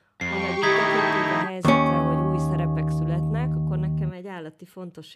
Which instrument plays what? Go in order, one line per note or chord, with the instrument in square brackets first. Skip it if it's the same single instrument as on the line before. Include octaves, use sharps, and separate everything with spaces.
[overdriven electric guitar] F2 [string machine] G4 C#6 [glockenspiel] C7
[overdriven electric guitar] D#3 A3 [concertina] D#4 E4 [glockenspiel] D#6 G#6 B6
[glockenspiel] A5 G6
[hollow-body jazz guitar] D#2 C#4